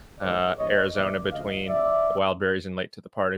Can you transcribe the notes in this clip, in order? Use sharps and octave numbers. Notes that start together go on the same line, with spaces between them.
F#2 D#3 G#3 C5 D5
G2 E3 G3 A#3 C#5 D#5
B1 A2 E3 G3 A#3 D5 E5
D2 C#3 F3 D#5 F5
D2 C3 F3 D5 E5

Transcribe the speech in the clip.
uh, Arizona between the Wildberries and Late to the Party.